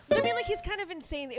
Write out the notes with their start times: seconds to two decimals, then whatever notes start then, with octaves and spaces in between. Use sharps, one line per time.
0.11 D5
0.17 C#5
0.24 F5